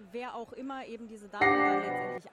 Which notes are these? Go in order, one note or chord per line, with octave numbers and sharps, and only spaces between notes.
F3 D4 G4 F#5 A#6 C7
B2